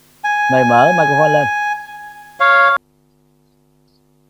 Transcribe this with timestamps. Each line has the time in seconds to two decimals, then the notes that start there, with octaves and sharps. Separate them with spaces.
0.24 G#5
2.40 C#5 F5